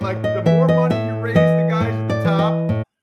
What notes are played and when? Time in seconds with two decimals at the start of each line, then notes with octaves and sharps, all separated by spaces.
0.01 A2
0.24 D#5
0.46 E3 E5
0.68 D#5
0.90 A2 E5
1.35 E3 D#5
1.80 A2
2.10 D5
2.25 E3
2.39 D#5
2.69 A2